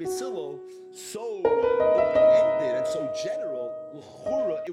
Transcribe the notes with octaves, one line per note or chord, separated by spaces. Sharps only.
F#4
A#4
B4
D#5
E5
D#5
D#5